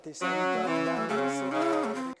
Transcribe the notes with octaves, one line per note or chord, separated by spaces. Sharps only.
F#3 C#4
D#4
C#4
A3
E3 C4
C#4
C4
A3
C#3 A3
C4
C#4
C4
C#3 D#4
E4
D#4
A3
C4